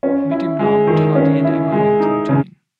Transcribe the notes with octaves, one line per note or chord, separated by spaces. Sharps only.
C#4
E4
G#3
D#3
C#4
E4
G#3
D#4
C#3